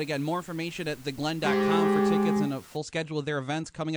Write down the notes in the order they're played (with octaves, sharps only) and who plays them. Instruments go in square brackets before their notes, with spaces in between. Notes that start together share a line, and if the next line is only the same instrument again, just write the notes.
[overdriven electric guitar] G#3 C5 [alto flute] G4